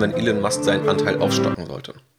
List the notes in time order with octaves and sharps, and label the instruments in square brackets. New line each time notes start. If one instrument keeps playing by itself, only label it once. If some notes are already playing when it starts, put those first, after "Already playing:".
Already playing: [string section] F2 C3 E3
[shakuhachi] C5
C5
B4
[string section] D3 A3 D4 [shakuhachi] C5
[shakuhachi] B4
A4
A4
B4
[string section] A2 G3 C4 [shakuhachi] B4
[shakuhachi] G4